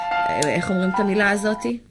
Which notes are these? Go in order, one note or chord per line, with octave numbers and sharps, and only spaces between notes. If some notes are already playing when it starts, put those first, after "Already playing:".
Already playing: F5 A5
F5 A5
G5 B5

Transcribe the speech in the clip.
איך אומרים את המילה הזאתי?